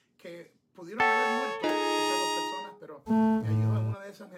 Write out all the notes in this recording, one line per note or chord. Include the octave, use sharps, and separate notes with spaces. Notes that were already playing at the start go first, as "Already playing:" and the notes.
A4 C#5 F#5 G5
D#4 F4 G#4 D#5 A#5
A3
A2